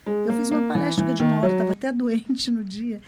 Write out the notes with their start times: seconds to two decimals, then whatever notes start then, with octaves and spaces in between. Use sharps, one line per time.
0.06 G#3
0.30 A#3
0.51 A#3
0.75 E3
0.98 E3
1.20 D#3
1.43 F#3